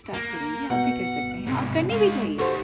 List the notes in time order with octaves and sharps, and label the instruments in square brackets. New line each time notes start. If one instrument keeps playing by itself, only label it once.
[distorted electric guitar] A#3
[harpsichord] B2 [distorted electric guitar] F#5
[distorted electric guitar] G#2 C3
G#3 F5
[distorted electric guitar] D#4 G4 [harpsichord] F#4 A4 C5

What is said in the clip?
स्टार्ट करूँगी, आप भी कर सकते हैं और करनी भी चाहिए।